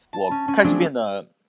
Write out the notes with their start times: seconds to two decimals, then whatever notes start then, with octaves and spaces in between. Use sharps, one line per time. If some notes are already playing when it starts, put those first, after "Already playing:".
0.13 A5
0.31 C#4
0.48 C#4
0.64 F3 F#3 A3 C4 D4 G#4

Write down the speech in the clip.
我开始变得